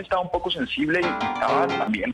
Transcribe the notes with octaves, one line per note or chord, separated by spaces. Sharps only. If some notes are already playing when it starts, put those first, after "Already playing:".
G3 A3 C4 D4 E4 F4
A#3 B3 F4 G4
D5
C#3 F3 F#3 G#3 F4 A4
F4 G4 A4 C5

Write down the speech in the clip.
estaba un poco sensible y, estaba también